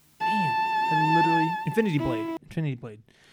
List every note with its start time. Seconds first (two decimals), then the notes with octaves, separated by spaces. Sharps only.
0.21 A5
1.99 E4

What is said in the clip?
man i literally infinity blade infinity blade